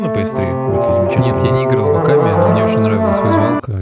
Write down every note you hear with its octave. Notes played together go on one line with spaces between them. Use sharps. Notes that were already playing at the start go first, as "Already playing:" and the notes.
Already playing: A3
C3
A#2
A#2
C3
D3
E3
D3
E3
F3
A3
A3
G3
A3
E4
D4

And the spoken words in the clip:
на PS3 в эту замечательную Нет, я игру? не играл в Акаме, но мне очень нравилась визуалка,